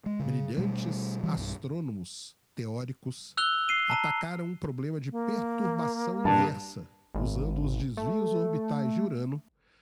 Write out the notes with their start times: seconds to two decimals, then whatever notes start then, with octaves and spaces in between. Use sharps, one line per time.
0.06 G#3
0.19 C#3
0.57 B2 G3 A3
1.23 E3 F3 G3
1.37 B1 G2
3.37 E6 F#6 F7 G7
3.68 C7 D#7 G7
3.90 A5 A#5 D#7
5.11 A#3
6.25 G2 A5
7.15 G#1
7.97 A3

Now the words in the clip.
brilhantes astrônomos teóricos atacaram um problema de perturbação inversa, usando os desvios orbitais de Urano